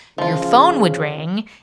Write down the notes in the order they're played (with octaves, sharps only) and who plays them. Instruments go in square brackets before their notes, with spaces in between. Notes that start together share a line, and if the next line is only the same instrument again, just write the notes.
[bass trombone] C#3 [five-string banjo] F3 F4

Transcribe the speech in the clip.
your phone would ring,